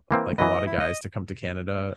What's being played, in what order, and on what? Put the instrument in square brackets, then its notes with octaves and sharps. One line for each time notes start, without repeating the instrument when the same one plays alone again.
[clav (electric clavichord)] E3 A#3 C4
[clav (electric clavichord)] E3 F#3 B3 [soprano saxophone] D#5
[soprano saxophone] E4
D#5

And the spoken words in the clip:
like a lot of guys to come to Canada.